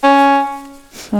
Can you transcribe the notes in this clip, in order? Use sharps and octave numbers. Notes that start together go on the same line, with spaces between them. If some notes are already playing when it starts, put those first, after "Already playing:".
C#4